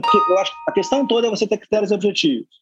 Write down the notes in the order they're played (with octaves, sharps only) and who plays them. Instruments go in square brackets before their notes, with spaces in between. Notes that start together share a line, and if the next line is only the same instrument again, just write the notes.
[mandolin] A#5 D#6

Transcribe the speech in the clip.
Porque eu acho que a questão toda é você ter critérios objetivos.